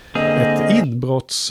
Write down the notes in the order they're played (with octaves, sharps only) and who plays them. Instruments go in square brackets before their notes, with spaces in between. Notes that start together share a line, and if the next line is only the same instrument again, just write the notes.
[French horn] D3 [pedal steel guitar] A#3 C4 G#4 [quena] D#5